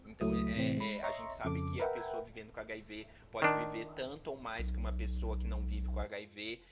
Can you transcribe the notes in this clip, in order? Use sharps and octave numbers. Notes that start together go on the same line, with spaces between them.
C#2 F#3 A3 E4 D#6
A2 C3 E3 C4
G#3 B5
C#5 D#5 E5 A#5 C6 C#6
F2 C#3 A4 D6
A#4 B4 E5 F#5 G5
D#3 D4
B1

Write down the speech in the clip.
Então é, é, a gente sabe que a pessoa vivendo com HIV pode viver tanto ou mais que uma pessoa que não vive com HIV.